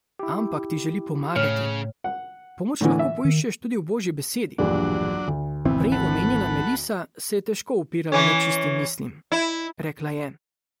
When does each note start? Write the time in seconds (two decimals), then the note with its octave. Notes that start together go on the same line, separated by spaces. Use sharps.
0.19 E4 G4
1.36 A2 C#3 C#5 F6
2.04 F#5
2.81 A2 D3 E3
2.99 E5
3.25 D#3
4.58 E1 A#1 G2 F#3 D4
5.27 D2
5.65 G#1 B2 E3 C4
5.92 A4 F#5 B5
8.12 E3 C#4
9.32 E4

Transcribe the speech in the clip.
ampak ti želi pomagati. Pomoč lahko poiščeš tudi v Božji besedi. Prej omenjena Melisa se je težko upirala nečistim mislim. Rekla je: